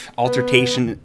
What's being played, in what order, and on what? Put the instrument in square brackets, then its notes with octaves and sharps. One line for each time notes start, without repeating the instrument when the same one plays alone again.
[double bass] B3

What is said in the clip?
altercation